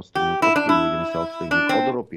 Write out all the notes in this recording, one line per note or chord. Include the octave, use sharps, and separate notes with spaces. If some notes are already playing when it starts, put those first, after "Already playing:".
G4
E4
D4
E4
D4
C4